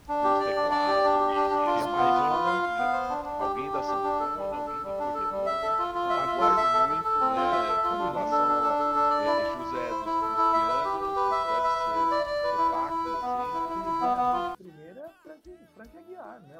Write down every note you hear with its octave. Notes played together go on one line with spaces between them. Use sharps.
D4
G4
D5
D4
D5
G4
D4
G4
D4
D4
F4
F4
B3
B4
F4
F5
F5
B3
C5
D4
D4
G4
G4
D4
G4
D4
A4
G3
D4
A4
G3
D4
A4
G3
E5
A4
F4
F4
E5
F4
A4
E5
A4
A4
A4
C4
F4
E5
A4
F4
D4
D4
A4
D4
D4
A4
D4
D5
E4
E4
E4
C5
E4
E4
A4
E4
E5
B4
G4
G4
B4
E5
B4
E5
B4
E4
D5
D5
B4
E4
E4
E4
B4
B3
B4
E4
E4
E4
B3
B3
F4